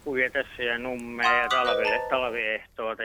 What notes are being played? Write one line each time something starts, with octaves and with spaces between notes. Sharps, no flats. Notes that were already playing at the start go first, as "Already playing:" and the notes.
F#5 C6 D#6 F6
D6 D#6 F#6 B6 F7 F#7
B4 C5 D#5 F#6
A5 A#5 A6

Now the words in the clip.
pujetessa ja nummea ja talville, talviehtoota